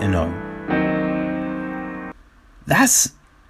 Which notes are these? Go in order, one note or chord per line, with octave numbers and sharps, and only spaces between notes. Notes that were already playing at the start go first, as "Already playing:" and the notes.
Already playing: G2 E3 A3
D#2 D#3 F#3 C4 D#4